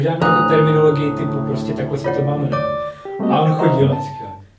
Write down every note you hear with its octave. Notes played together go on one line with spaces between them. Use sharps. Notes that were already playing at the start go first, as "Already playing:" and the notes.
D2 A2 A4 B4 F#5 A#5 D#6 F#6
F4 C#5 D5 F#5
C#5 D5 D6
G4
G3 A3 A#3 C4 F#4 D#5
C5 G5 C#6
A#4 C5 D#5 E5 F#5 A#5
G2 C#3 B3
A5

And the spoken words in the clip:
žádnou jako terminologii typu prostě takhle se to má jmenovat. A on chodil a říkal,